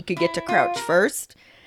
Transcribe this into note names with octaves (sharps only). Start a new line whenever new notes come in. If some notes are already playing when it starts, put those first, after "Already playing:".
E4
F4
A#4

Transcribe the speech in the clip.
could get to Crouch first.